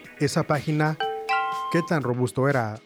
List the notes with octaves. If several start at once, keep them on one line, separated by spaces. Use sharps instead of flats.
A4 G5
G5 C6 F6 B6 E7